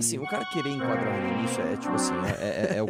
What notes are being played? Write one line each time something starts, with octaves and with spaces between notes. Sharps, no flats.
F#5 C#6
B2 A#3 C4
F#3 C4 D4